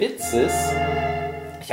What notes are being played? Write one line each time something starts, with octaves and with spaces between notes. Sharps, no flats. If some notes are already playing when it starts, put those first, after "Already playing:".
E2 D3 G#4 A4 F5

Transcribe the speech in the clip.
Witz ist, ich